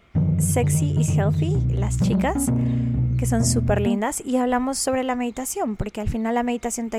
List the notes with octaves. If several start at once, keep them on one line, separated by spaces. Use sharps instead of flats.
F#2 D3 D#3 F3
F#2 D3
D#3
D#3
F#2 D3 D#3
C2 B2
C2 B2 F3 G3
F#3 G#3
B3 C#4
C2 B2 A#3 C4
C2 B2
E2 B2 A3 B3
A#3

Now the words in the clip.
Sexy is Healthy, las chicas que son súper lindas y hablamos sobre la meditación, porque al final la meditación te